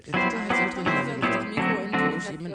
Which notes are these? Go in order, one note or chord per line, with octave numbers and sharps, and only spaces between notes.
F#3 B3 E4 G4 C5
F#3 B3 E4 G4 C5
F#3 B3 E4 G4 C5
F#3 B3 E4 G4 C5
D3 F#3 A3 C4 F#4
D3 F#3 A3 C4 F#4